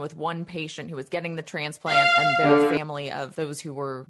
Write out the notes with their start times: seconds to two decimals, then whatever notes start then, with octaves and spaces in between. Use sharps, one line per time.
1.88 F5
2.44 D3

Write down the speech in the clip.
with one patient who was getting the transplant and the family of those who were